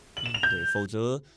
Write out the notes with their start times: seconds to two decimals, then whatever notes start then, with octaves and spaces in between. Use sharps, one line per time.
0.17 F#7
0.26 E7
0.34 F7
0.43 G6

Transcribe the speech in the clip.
嗯，对，否则